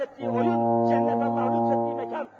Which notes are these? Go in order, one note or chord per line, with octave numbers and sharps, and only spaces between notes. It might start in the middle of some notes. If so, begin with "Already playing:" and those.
A#2
A#2